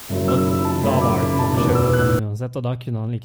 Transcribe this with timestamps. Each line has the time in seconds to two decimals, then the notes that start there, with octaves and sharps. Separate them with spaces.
0.09 F#1 F#2 F#3
0.28 E6
0.45 B5
0.65 A5
0.83 F#1 F#2 F#3 B5
1.01 D6
1.20 B5
1.39 A5
1.57 E2 B2 B3 D6
1.75 E6
1.93 F#6